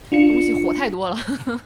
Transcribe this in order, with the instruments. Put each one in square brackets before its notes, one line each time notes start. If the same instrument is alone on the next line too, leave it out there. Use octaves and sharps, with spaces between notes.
[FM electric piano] D4 F4 C#7